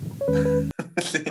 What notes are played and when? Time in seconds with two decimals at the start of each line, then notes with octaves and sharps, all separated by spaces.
0.21 C#5
0.28 E2 D#3 G#3 C#4 B4
0.45 B4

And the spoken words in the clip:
Sí.